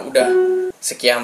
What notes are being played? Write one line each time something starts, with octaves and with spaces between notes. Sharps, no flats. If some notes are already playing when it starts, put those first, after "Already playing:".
F#4